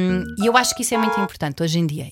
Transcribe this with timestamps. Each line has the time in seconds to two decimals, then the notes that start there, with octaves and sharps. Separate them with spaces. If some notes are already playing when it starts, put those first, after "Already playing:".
0.09 D#2 A#3 F#6
0.41 E5 F#5 E6
0.94 A4 A#4 F5 G#5 B5 C#6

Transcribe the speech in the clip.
e eu acho que isso é muito importante hoje em dia.